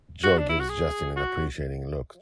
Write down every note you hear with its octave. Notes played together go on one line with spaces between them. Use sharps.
F#4
D4
E4
F#4
G#4
F#4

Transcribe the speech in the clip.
Joy gives Justin an appreciating look.